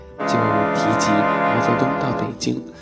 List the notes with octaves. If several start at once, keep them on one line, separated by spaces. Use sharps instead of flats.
C#3 E3 G#3 D4 F4